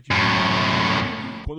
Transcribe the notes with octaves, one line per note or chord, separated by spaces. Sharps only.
F#2 A2